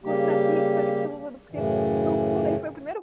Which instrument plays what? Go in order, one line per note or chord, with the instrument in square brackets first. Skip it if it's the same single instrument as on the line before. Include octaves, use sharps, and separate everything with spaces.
[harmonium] C#3 G3 A#3 G4
F#2 A2 C#3 E3